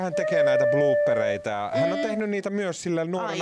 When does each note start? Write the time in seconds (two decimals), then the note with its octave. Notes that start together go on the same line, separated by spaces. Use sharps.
0.11 D5
0.20 D#5
0.30 D5
1.71 E5
1.92 E5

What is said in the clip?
hän tekee näitä bloopereita, hän on tehnyt niitä myös sillä nuorena Mm.